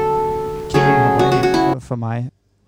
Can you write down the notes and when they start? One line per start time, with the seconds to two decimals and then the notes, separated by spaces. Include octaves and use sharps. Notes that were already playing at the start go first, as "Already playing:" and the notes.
Already playing: D3 F#3 A4
0.74 C#3 F#3 A3 C#4 G#4
1.19 F#4
1.32 F#4
1.43 F#4
1.54 E4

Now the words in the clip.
kæden hopper af for, for mig.